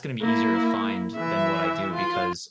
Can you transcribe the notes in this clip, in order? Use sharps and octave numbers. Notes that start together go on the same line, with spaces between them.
A#3 E4
E3 E5
F4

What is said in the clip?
going to be easier to find than what I do because